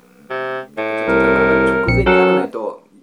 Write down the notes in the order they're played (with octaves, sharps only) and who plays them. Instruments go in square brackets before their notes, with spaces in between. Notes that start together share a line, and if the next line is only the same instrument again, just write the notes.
[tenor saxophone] C3
A2
[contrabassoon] C2 [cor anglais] A#4
[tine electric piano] A#1 C4 C#7
[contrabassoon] F#3 [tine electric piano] C#4 A#4 F#5 [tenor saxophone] A4